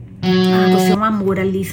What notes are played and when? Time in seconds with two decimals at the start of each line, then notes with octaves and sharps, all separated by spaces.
0.23 F#3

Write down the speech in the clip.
Ah, você é um amor, Alice.